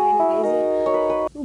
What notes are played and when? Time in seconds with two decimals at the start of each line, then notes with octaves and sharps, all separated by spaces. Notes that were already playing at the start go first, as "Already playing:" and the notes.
Already playing: F#4 G#4
0.19 E4
0.43 D#4 A#4
0.86 C#5
0.94 B4
1.10 B4